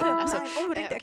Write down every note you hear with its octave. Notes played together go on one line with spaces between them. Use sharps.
E4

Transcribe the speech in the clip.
antworten? Achso, Nein, unbedingt äh, okay.